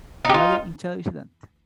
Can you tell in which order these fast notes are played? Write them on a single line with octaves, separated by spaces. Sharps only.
D#4 G4 F4